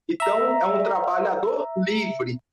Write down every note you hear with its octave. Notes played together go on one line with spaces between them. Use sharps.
E5 A#5